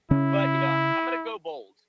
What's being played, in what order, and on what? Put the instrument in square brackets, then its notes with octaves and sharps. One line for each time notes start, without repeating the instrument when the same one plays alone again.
[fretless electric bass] C#3 C#4 [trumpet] E4